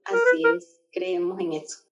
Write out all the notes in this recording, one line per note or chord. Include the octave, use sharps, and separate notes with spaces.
A#4
B4
A#4